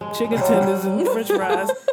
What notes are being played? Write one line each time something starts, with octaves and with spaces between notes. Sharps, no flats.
G#3
G#3
G3
F#3
G3
A3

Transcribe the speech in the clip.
chicken tenders and French fries